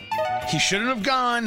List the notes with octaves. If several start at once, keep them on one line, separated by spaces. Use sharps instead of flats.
A5
D#5
F#5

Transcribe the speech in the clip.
He shouldn't have gone.